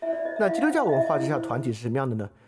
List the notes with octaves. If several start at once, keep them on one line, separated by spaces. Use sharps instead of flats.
E4 E5
D5
C5 D#5
E5
E4 F5
F#5
C5
F5
D#5
E4 E5
E4
C5